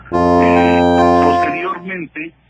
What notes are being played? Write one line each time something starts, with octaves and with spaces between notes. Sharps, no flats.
F2 F4
G5
F4